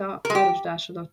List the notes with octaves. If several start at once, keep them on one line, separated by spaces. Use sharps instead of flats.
A#4
G#3
G4